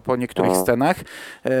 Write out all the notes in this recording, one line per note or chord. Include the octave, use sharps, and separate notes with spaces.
F#2